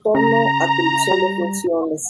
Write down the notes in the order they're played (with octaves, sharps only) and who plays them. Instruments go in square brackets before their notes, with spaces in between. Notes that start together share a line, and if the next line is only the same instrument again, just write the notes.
[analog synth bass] C#3 [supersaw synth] A#5
[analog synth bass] G3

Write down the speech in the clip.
torno a atribución de funciones,